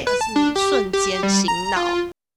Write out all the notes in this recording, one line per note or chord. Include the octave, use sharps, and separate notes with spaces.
B4
A5
D4
G4
G4
G3
A#5
F4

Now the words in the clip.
是瞬间醒脑，